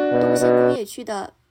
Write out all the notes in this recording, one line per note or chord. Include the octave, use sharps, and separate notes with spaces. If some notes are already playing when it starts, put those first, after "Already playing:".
Already playing: D4 F#4
B2
B2